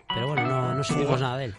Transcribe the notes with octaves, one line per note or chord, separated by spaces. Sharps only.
F#3 B5
B3 D4 F#5
E5
F#3
B3 D4